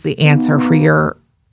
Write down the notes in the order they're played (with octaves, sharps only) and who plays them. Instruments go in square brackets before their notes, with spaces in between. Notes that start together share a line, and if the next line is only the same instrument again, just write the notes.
[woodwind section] B2 A#3 D#4 [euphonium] B3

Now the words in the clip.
the answer for your